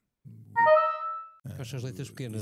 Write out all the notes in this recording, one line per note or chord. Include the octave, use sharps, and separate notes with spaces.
A#5
D#5
E6